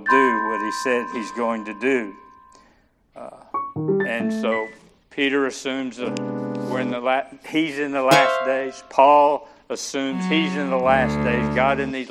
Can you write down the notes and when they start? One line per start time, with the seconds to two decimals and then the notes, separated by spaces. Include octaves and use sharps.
0.06 B5 C6 G6 A6
3.54 C#6
3.76 D#3
3.88 G3
4.00 A6
4.20 A3
4.52 B6
6.00 C3 G#3 B3 D4
8.11 C5 E5 F5 C#6
10.09 F#3
10.86 D2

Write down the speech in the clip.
do what He said He's going to do. And so Peter assumes that we're in the la- He's in the last days. Paul assumes He's in the last days. God in these